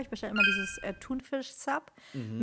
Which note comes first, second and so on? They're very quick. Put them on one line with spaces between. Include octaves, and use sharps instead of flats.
F6 D#7 G6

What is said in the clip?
Ich bestelle immer dieses äh, Thunfisch-Sub Mhm.